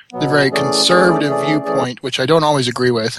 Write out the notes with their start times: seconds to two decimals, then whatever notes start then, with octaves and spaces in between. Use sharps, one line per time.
0.13 B2 F#3 B3
0.52 E3 A3 C#4 G#4 D5
0.89 E3 A3 C#4 G#4 D5
1.28 E3 A3 C#4 G#4 D5
1.65 E3 A3 C#4 G#4 D5